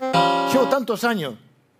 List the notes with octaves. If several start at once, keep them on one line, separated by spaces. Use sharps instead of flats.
C4
F3 G3 C#4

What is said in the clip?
llevo tantos años